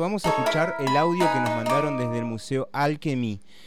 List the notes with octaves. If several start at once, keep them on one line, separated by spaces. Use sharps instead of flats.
D#4 A4 C#5
E4 A#4 B5
B5
D#4 B4 F#5 G#5
D#4
D#4 D6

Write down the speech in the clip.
Vamos a escuchar el audio que nos mandaron desde el Museo Alchemy